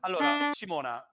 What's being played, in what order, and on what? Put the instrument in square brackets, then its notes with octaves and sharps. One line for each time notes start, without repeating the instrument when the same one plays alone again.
[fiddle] D4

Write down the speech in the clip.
Allora Simona,